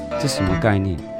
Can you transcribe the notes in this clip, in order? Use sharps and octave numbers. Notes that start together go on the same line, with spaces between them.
A#2
C3
D3
E3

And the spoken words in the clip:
这什么概念？